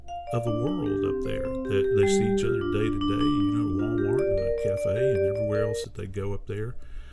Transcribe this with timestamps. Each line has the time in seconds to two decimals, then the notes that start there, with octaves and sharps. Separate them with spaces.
0.08 F5
0.27 D5
0.47 D4
0.67 D4
0.86 G4
1.05 C4
1.25 C5
1.45 C4
1.65 G4
1.84 G4
2.03 G3
2.22 G4
2.43 F4
2.61 D4
2.82 D4
3.01 D4
3.21 D4
3.40 D4
3.60 D4
3.79 F4
3.98 G4
4.19 D5
4.38 A#4
4.58 D5
4.77 D5
4.96 G4
5.15 D5
5.35 D5
5.55 A#4